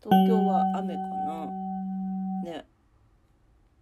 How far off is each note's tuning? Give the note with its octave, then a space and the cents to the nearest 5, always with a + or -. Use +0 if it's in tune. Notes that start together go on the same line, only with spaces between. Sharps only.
F#3 +45 F#5 +45